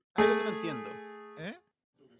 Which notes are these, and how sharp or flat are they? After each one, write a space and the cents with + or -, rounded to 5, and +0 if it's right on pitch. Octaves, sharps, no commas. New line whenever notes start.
A3 +0 G#4 -5